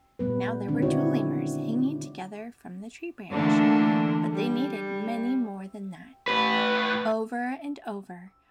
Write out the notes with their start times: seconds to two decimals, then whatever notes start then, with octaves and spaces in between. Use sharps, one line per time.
0.19 A#2 G3 B3 B4
0.68 D3 D#3 G#3 C4 D4
0.82 D3 D#4 E4 F#4 C#5
3.32 D3 E3 A3 A#3 D4
4.32 G3
6.28 A2 B4